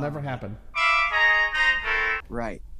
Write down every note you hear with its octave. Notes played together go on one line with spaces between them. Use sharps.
E5 F5 B5 C#6 D6
G#4 C#5 D#5 A#5
D#4 C5 A#5
A3 C4 E4 A4 A#4